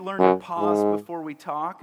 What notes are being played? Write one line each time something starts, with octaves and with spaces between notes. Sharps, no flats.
F#2
G#2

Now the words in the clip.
learn to pause before we talk,